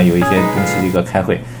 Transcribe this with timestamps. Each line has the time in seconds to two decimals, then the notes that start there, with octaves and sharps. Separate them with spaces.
0.22 C#4 G#4 G#5
0.37 G#3 D#4 B4
0.56 D3 F4 F5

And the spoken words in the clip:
有一些东西这个开会。